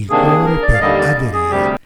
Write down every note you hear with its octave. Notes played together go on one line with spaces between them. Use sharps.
C3 D#3 A#3 D4 G#4
G#4
A#4
D5
F5
D#2 D3 G3 A#3 D#5
D5
G#4
D2 C3 G3 G4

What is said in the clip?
il cuore per aderire